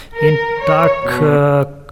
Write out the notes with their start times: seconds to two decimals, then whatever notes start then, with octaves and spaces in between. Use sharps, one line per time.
0.15 A#4
0.61 C#5
1.03 B2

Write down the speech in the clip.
In tak eh,